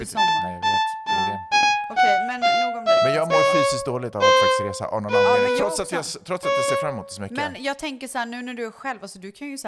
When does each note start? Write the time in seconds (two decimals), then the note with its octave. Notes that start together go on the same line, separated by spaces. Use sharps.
0.18 A5
0.63 A5
1.07 A5
1.53 G#5
1.97 F#5
2.42 F5
2.87 E5
3.31 C#5
4.21 C5
5.10 B4
6.45 C#5